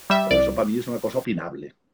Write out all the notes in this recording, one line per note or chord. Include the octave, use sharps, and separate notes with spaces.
G3 E5
C2 D5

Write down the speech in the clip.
Pero eso para mí es una cosa opinable,